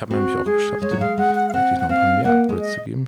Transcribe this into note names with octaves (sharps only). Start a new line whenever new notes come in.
C4 F#4
G#3 G#4
G#3 C#5
F#3
G#3 F5
G#3 F#5
F#5
F5
C4 F#5
F#5
C4 F5
A#3 F#5
G#3
D#5